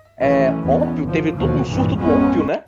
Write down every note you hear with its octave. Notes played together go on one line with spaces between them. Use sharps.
B1 D#3 E3 A3 C#4
E2 B3 C#4
G1 F3
D#2 B2 D3 F3 F#3
B1 G2 A#2 E3 F3
G#1 F2 G#3 B3 C#4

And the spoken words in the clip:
É, ópio, teve todo um surto do ópio, né?